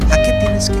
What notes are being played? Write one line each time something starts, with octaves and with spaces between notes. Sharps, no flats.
D#5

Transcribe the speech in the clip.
¿a qué tienes que